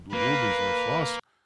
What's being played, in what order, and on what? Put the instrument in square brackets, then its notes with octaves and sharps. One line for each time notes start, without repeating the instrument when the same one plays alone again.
[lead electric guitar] A#3 [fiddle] B4